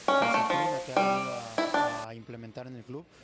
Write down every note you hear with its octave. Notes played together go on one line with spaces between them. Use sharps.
C#4
A#3
A3
F3
G3
E4
D4